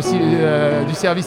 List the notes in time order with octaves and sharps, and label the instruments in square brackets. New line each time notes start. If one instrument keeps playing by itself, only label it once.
[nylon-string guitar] A#2 F#4
A#2
A#2
A#2
A#2 E4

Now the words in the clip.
euh, du service